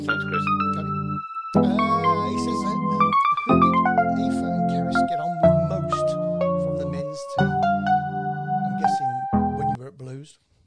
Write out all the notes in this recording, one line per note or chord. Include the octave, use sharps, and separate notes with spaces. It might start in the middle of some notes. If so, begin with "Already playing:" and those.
Already playing: F#2 D3 G3
F6
E6
D#6
E6
G2 E3 G#3 B3
C#6
C6
D6
C#6
D6
D6
F2 C3 F3 A3 C4 D#6
D6
C6
F#5
F5
F5
F2 D3 F3 E5
D#5
C#5
F2 D3 G3 F#5
F5
F#5
G5
E2 B2 G#3